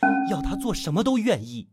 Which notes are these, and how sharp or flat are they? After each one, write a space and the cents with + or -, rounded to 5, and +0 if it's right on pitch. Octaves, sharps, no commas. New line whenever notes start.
C#4 -30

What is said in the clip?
要他做什么都愿意。